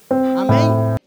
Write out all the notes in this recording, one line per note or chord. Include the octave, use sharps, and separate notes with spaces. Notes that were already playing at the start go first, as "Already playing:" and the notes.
C4
A2